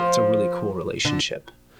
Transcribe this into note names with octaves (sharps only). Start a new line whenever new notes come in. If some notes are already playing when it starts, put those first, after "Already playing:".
Already playing: F3 F4
D3 D4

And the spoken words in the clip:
It's a really cool relationship